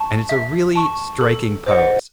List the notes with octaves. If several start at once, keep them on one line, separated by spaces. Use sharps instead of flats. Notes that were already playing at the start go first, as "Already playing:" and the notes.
Already playing: A5 C#6
E5
A5 C#6
A4
C5 D#5 F#5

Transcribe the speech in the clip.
And it's a really striking pose.